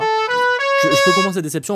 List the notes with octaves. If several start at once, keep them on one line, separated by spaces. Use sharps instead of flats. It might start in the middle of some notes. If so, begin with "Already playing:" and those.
Already playing: A4
B4
C#5
C#5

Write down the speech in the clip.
Mm. Je, peux comprendre cette déception.